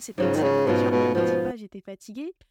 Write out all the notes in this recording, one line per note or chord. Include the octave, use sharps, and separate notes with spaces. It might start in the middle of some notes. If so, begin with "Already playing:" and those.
G#2 C#3 F#3 C#4 F4
D#3
C#3
G#2 B2 F#3 C#4 F4
B2
B2 F3 B3 F4